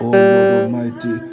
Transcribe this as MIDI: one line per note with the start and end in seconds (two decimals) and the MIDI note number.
0.13 0.64 55